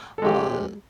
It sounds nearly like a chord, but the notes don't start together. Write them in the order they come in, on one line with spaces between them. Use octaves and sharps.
A4 G#3 G4